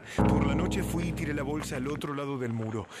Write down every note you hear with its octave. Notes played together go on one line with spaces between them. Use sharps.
B1 G#2